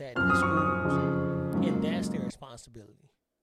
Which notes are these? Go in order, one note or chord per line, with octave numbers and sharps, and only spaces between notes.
F#2 F3 C4 F6
D#6
C#6
D#6
F2 C#3 F3
G#2 F#3 A#3 C#4 F4